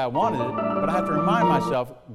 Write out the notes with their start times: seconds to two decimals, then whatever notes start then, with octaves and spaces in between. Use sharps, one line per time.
0.15 A#5
0.22 A2 A4 A5
0.39 D4 D5 D6
0.58 G3 E5 E6
0.70 E6
0.76 G3 D5 D6
0.93 E4 D5 D6
1.12 F3
1.18 D5 D6
1.29 F3
1.41 A#4 A#5
1.48 A3